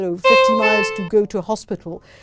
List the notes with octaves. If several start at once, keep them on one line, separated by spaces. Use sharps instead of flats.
C5
A4